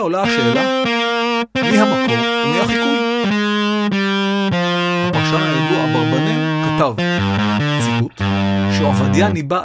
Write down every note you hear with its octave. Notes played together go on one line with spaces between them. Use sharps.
A#3
C4
A#3
C4
A#3
C4
A#3
A#3
G3
G#3
G3
F3
D#3
F3
G2
G#2
D3
A#2
G2